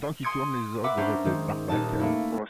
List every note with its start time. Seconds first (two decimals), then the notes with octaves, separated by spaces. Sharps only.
0.23 G#5 C6 D#6 G#6 C#7 D7
0.83 A#4 B4 E5 F#5 B5 D6
0.97 C#4 D4 C5 A#5
1.25 D#3 G#3
1.69 D#1 D#4 A5
2.00 A3 A#3 E4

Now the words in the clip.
temps qu'ils tournent les ogres de Barbac euh Bon,